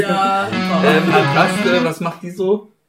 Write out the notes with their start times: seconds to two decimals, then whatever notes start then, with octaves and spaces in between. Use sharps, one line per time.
0.53 F#3
1.10 D#3
1.21 C#3
1.33 E3
1.44 F#3
1.56 G#3
1.64 A#3
1.73 B3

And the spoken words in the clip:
ja, ein paar. Ähm, Andraste, was macht die so?